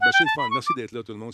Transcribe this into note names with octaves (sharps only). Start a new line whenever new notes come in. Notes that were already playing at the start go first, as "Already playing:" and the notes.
F#5
G5
A5
B5
C#6
D6